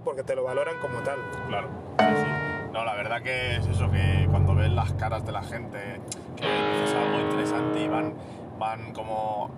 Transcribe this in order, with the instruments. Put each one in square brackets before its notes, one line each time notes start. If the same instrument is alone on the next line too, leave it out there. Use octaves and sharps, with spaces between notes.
[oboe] B4
[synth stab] D3 G#3 A3 [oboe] A#4 [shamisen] F#5
[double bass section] F#1 A2 D3
[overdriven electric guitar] D#3 G#4